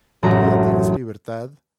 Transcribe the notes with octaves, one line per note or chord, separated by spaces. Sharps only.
E1 A1 F#2 A3 F#4 A#5